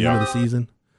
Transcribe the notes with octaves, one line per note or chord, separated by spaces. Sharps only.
C4 G4
D#6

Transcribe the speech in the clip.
Yeah. end of the season?